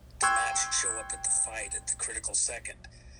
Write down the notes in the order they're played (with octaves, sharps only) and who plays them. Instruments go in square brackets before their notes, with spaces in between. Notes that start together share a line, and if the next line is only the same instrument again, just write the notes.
[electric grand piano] G5 C6 C#6 E6 F#6 G#6